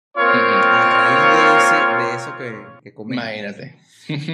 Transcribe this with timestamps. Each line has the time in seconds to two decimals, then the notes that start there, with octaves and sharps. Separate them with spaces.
0.17 A#3 C4 F4 A#4 C#5